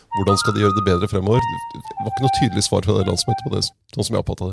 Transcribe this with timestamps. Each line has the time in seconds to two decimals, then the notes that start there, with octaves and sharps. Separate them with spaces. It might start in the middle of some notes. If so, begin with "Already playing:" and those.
0.11 A#5
0.29 D#6
0.41 F6
0.45 E6
0.62 D#6
1.32 A#5
1.84 A5
1.96 G5
2.10 G5
2.23 G5
3.00 F5
3.27 G5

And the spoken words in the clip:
hvordan skal de gjøre det bedre fremover? Det var ikke noe tydelig svar fra det landsmøtet på det, sånn som jeg oppfatta